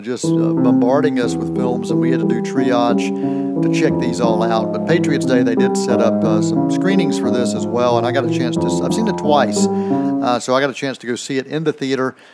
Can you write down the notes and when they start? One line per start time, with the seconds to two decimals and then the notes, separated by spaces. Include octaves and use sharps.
0.23 E3
0.57 C3
0.90 C3
1.22 E2
1.56 G3
1.89 E3
2.22 G3
2.57 C#3
2.89 G3
3.23 C#3
3.56 E3
3.89 F2
4.24 F3
4.56 G#2
4.89 E3
5.23 C3
5.57 G3
5.90 G#2
6.22 E3
6.56 C#3
6.90 G3
7.23 G#2
7.56 F3
7.90 A#2
8.24 E3
8.56 F2
8.90 F3
9.23 G#2
9.56 G3
9.90 C#3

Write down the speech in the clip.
just uh, bombarding us with films, and we had to do triage to check these all out. But Patriots Day, they did set up uh, some screenings for this as well, and I got a chance to. I've seen it twice. Uh, so I got a chance to go see it in the theater